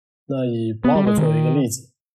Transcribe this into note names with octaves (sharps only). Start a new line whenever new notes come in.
B3
G3
G#3
D#3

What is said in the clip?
那以 blog 作为一个例子，